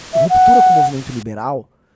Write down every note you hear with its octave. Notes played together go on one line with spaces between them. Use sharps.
E5
F#5